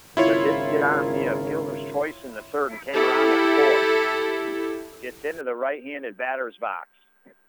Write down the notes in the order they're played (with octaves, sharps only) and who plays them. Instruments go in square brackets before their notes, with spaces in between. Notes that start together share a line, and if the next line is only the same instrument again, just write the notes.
[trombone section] G#1 C#3 A#4 [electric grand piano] E4 F4 C#5
[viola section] E4 G4 A4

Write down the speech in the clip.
but did get on via fielder's choice in the third and came around to score. Gets into the right-handed batter's box.